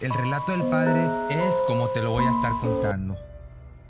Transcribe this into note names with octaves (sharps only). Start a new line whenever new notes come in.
D#5 B5 C#6
B3 C5 D#5
G#4 E5 A#5 F#6
C5 B5
A#3 B5 C6
C#4 A4 C5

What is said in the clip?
El relato del padre es como te lo voy a estar contando.